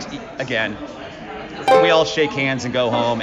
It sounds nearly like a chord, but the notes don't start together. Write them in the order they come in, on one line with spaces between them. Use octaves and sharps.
G5 C5 A4